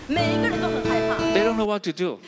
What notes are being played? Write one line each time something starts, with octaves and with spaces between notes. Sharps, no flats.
A2 F#3 A3 D4
B2 A3 E4
B2 A3 E4
B2 A3 E4